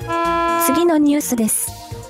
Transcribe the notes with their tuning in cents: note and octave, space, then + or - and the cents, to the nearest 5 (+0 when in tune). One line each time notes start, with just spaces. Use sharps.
E4 +40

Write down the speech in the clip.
次のニュースです。